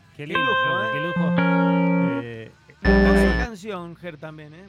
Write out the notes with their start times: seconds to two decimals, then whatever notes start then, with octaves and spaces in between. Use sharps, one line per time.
0.35 C5
1.16 F3
1.38 C#4 A#4
2.85 A#1 G3 A6